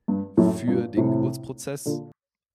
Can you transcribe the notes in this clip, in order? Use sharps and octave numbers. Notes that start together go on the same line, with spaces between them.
G2
F#2 A2
G2 A#2
A2 C3
A#2 D3